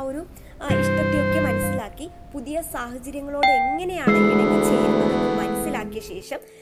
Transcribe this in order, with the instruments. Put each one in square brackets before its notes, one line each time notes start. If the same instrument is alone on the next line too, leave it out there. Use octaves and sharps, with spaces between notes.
[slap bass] G2 C3 E3 [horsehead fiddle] C5
[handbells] G5
[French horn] D2 [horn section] E3 A3 B3 [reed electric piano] G#3 [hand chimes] G#4 E6 C7